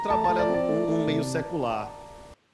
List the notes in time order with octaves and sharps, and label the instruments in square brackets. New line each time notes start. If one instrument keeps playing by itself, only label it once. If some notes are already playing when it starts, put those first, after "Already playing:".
Already playing: [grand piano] A#5
[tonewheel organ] A3 [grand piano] A5
[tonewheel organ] A3 [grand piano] A5
[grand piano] D5
[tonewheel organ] C4 [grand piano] D5
[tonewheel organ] A3
A3
C3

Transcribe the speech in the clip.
trabalha num meio secular